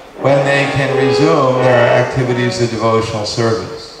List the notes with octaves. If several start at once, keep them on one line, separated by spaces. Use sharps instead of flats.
F#2 D#3 F#3 G3 D4
B3 G4 G#4
G#2 F#4 G4 A4 B4 D#5
F#3